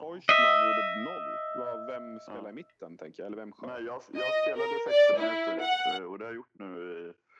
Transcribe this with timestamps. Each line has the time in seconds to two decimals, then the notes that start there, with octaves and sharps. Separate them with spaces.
0.29 D#5 E5
4.18 D#5
4.56 A#4
4.89 D5
5.19 E4
5.61 F#5